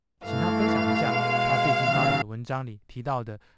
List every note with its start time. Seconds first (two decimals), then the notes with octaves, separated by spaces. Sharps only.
0.24 G2 E3 A3 F5
1.04 B2 G#3
1.85 D#2 C#3 F#3